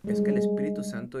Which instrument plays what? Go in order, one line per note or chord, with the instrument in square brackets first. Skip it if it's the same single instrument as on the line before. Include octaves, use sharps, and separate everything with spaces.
[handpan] G3 G#3